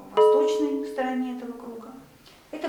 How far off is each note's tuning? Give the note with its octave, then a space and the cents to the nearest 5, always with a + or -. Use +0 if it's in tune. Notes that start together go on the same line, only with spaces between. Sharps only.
A4 -45 D#5 -25 B5 -20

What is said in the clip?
восточной стороне этого круга. Это